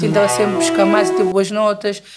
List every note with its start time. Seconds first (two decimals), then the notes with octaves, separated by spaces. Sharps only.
0.12 B2
0.56 E4
0.95 F#4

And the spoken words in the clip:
tentava sempre buscar mais e ter boas notas.